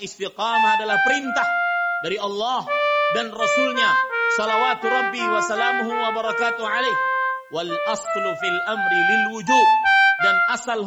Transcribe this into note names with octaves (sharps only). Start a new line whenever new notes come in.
A5
G5
F5
D5
D5
C5
A#4
A4
G4
F4
G4
A4
A#4
C5
D5
E5
F5
G5
A5
G5
F5